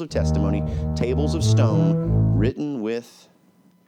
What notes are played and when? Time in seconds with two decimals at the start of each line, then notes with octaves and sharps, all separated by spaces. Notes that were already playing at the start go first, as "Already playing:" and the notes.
0.13 D#2
0.71 D#2
1.08 D#2
1.42 A2
1.72 E3
2.08 A1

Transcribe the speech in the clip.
of testimony, tables of stone written with